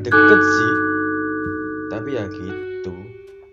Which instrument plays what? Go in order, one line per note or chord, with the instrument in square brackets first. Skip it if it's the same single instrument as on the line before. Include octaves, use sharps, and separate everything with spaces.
[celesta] D#4 A4 D6 F#6 G#6